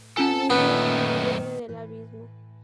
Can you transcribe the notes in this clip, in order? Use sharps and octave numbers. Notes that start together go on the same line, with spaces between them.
C#4 F4 A4 G#5 A5
F#2 A#2 D#3 A3 B3